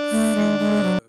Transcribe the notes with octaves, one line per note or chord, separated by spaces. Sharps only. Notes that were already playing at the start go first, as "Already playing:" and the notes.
Already playing: D4
A3
G#3
G#3
F#3